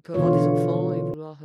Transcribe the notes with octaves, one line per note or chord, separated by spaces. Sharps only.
B2 D3 E3 F4 C#5